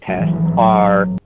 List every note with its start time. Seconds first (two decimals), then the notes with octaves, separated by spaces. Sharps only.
0.07 A1 G#2 F#3
0.19 E3
0.33 E3
0.45 F#3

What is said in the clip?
test, are